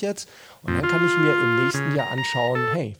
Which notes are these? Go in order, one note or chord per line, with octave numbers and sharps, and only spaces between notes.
F2
F4
C#3
A#5
A#5
A4